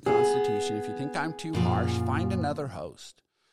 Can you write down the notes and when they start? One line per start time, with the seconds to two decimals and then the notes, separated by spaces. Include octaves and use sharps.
0.06 B3 G#4
1.53 F#2 A#2 F3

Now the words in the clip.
Constitution, if you think I'm too harsh, find another host.